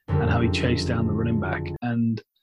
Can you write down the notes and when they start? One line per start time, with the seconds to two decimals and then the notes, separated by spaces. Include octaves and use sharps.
0.08 F#1 F2 D3 G3 G4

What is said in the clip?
and how he chased down the running back. And